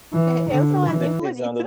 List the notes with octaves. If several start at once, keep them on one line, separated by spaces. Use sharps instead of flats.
E3
D3
E3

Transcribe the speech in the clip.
Eu sou um tô exemplo precisando disso.